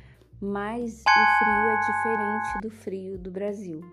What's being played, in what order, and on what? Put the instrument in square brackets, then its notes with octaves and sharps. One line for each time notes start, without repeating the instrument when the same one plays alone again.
[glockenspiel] G#5 A5 C6 F#6 G#6 C#7